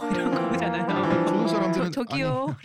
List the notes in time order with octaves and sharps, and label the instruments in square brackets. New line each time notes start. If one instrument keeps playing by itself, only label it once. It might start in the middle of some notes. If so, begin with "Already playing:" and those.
Already playing: [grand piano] A#3 [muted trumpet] D4
[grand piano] F3
[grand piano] E3 [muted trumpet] C4
[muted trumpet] A#3
[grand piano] G3 [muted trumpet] D4
[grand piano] F3
E3
F3
[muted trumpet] E4